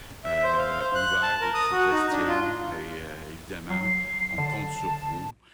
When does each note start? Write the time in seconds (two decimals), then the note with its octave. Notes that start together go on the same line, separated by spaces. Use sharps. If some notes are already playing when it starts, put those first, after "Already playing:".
0.24 E5
0.43 C5
0.58 F5
0.80 C5
0.95 F#6
1.22 A5
1.41 A#4
1.54 D#6
1.72 F#4
1.92 D#4
2.11 D4
2.27 F4
3.70 F#3 C7
4.38 D3 A5